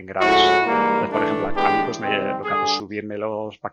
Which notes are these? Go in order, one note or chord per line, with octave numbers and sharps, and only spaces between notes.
A2 F3 G#3 C#4 E4 F#4
G#2 E3 G3 A#3
A2 E3 A3 D4
A2 E3 G#3 B3 D4 G4
C3 D#3 G3 C4
G2 D3 G3 G#4